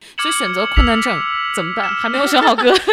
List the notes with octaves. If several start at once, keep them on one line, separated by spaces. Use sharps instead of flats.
D6 F6 G#6 C#7 E7 F#7
E6 B6 F7
F6 E7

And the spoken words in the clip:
所以选择困难症怎么办？还没有选好歌。